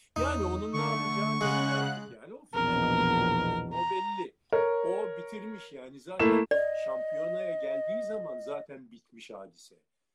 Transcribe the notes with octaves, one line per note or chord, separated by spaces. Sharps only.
E2 D#4
D3 A3 C#6
C#3 G#3 F#5 F#6
A#1 E2 B2 A#4
A#5
A#4 C#5
A3 A#3 E4 E7
D5 D#5